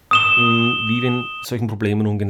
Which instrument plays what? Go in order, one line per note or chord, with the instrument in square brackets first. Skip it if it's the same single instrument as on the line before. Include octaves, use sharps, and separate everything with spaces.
[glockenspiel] D#6 E7 G7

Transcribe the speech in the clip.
hm, wie wir in solchen Problemen umgehen?